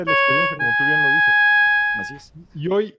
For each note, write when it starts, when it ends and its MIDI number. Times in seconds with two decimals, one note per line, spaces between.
0.07 0.52 73
0.60 2.19 80